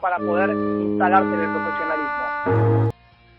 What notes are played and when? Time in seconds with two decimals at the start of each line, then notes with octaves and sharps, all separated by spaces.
0.19 G#2 D5
1.10 D4
2.46 F#1 F#2 A2